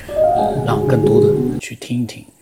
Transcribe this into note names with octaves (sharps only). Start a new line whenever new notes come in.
D5
D#5
F5
F#5
G#3 G#5
D3
G#3
D3
G#3
D3
B3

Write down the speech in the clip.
呃，让更多的去听一听。